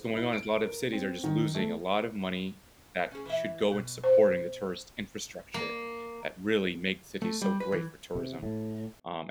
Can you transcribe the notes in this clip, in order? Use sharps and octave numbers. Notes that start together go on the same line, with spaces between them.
E4
D7
A#4
C4
D#3
A3
C#4 G#4
E3 E5
B2
C5
A#3
A3
G3
B4
E3
C3
A2